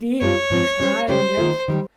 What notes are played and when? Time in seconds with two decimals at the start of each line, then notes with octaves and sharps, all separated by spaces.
0.21 G2 G3 C4 F4 C#5
0.50 G#2 F3 C4
0.80 G3 C#4 G4 C5
1.08 C#3 G3 C#4 G4 C5 C#5
1.37 D#3 A#3 F4 G#4
1.68 D#3 G3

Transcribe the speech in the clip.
die strahlen jetzt